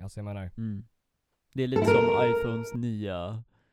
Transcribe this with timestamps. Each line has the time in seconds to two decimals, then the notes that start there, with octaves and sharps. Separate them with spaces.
1.76 A4
1.82 E4
1.88 A#4